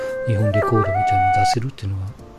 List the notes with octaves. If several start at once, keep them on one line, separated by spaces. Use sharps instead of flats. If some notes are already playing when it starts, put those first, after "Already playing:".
Already playing: C5
D5
E5
G4
G4
E5
F#5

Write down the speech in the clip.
日本レコードみたいなの出せるっていうのは